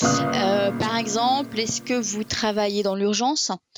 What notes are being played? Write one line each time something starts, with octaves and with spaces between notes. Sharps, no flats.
G1 A#2 C#3 F5 D#6 F#6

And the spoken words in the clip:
Euh, par exemple, est-ce que vous travaillez dans l'urgence?